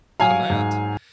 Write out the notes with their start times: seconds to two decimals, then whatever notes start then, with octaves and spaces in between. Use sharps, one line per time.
0.20 F#3 F5 G#5
0.50 G#2